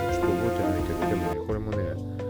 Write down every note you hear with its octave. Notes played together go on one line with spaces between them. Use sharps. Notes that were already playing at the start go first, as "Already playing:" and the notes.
Already playing: F4
F3
D#4
F3